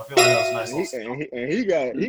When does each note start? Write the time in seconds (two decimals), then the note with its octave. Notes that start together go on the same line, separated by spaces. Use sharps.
0.17 F#4 E5 F5 A#6 D#7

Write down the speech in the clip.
I feel like that was a nice and he, and he, and he got he